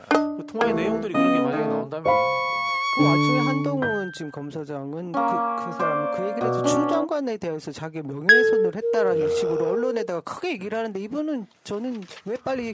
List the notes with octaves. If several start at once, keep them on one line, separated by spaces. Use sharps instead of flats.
D4 D#5
C2 E3 A3 A#3
C#3 B3 D#5
D#3 A3
C5 F5 B5 C#6
D3
G6
A#3 C#4
C5 D5
B2
C#4 D4
A4 G#6
A#4